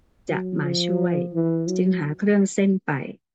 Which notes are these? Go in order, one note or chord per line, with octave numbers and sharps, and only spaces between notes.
F#3
F3
E3
F#3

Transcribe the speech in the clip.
จะมาช่วยจึงหาเครื่องเส้นไป